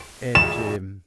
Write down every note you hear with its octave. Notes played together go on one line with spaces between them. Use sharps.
E7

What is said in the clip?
at øh,